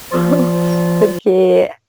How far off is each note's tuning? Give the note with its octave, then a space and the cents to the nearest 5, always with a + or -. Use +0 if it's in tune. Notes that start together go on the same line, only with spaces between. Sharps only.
F3 -30 F4 +0 D5 -30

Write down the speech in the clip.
porque